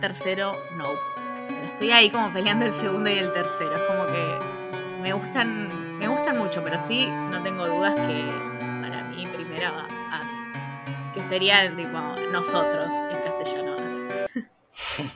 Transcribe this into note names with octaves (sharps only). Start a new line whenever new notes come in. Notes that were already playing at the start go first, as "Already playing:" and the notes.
Already playing: C#3
C#5
C#5
C#5
B3
C#4
C#4
A#3
D3
F#4
G3
G3
G3
C#3
F#3
F#3
C#3
E3
E3
D4
E3
D3
D3
A#3
D4
B2
A#3
B2
B2
F#3
A#4
A#3
A#3
C#3
C#3
F#3
F#3
B3
G4
D4
D4
F#4
F#4
B3
G3